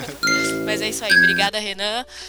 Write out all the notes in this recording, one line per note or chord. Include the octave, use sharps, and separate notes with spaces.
A1 F6 C7
F2 G6 G#6